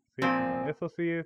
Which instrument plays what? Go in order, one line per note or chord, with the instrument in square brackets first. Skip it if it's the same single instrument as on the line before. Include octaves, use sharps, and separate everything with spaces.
[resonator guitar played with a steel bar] A#2 F3 C4